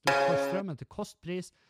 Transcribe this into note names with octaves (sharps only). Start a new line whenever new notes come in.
C#3